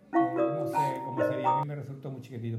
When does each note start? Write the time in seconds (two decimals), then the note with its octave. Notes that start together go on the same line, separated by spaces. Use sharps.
0.13 C#4 E4 F5 C#6
0.36 F#4 A#4 D5 D#6
0.73 C#4 A5 A#5
1.17 D#4 G4 A#4 C5 D5 D#5
1.44 G5 A#5 D6 D#6